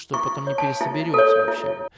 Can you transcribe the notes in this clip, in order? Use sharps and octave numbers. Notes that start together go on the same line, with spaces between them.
E4 C#6
C#5
A5
E4
A4 C#5
E4